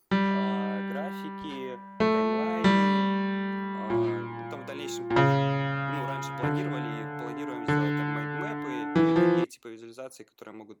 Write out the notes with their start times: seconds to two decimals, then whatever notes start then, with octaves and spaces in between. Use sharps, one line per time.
0.11 G3
2.00 A3
2.64 G3
3.90 A#2
5.10 A#2
5.16 C#3
6.43 D3
7.68 D3
8.96 E3
9.16 F3